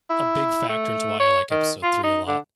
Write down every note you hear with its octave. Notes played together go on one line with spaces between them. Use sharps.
E4
A3
C#5
D#3
F4
D#4
D3